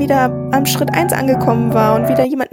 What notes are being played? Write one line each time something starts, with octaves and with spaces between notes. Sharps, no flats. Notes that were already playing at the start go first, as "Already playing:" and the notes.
Already playing: E2 C#3 F#3 A3 C#5
D5
E2 C#3 F#3 A3 F#5
G#5
G5
E2 C#3 F#3 A3 F#5
D5
C#5
D5
E5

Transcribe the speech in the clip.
wieder am Schritt eins angekommen war und wieder jemand